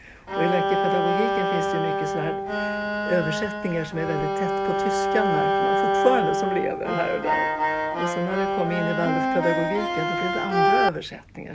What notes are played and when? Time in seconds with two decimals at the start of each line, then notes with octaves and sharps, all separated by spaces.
0.29 G3
2.47 G#3
3.93 G3
6.85 F3
7.21 D#3
7.58 D#3
7.94 F3
8.31 G3
8.68 G#3
9.03 C4
9.40 D#4
9.77 F4
10.49 G4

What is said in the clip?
Och i läkepedagogiken finns det ju mycket sådär översättningar som är väldigt tätt på tyskan märker man fortfarande som lever här och där. Och sen när det kom in i Waldorfpedagogiken då blev det andra översättningar.